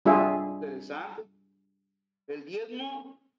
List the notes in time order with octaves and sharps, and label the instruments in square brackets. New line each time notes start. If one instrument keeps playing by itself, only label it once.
[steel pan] G3 D4 F4 G#4 E5